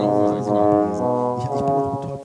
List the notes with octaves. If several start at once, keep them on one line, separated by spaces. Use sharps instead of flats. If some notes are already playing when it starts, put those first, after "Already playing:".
Already playing: G#2
G#2
B2
C#3